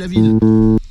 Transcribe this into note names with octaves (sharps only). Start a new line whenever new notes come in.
A2
A2